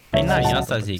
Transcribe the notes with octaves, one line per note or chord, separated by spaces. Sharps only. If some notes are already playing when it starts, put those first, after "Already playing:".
C#2 C#5 E5
D#5 F#5
F#3
F#5 A5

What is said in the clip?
Păi Să n-ai, se asta întâmple.